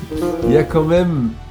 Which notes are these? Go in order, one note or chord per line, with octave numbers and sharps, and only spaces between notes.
D#3
F3
E3
A#2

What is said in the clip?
il y a quand même